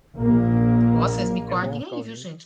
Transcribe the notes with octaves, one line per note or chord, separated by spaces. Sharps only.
A#1 A#3